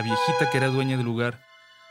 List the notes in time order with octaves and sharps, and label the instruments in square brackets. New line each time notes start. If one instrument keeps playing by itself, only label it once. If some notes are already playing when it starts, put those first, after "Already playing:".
Already playing: [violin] G#5
[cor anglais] B4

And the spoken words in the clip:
viejita que era dueña del lugar